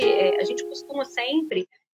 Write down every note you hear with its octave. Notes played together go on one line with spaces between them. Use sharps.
F4 G4 G#4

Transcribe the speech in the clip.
É, a gente costuma sempre